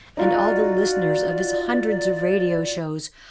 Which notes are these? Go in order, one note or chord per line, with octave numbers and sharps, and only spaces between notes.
D#4 F4 F#4 D5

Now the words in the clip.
and all the listeners of his hundreds of radio shows